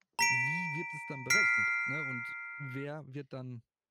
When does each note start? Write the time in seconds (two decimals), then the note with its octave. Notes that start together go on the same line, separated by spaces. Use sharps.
0.19 A#5 B6 D7
1.30 F6 B6 C7 D7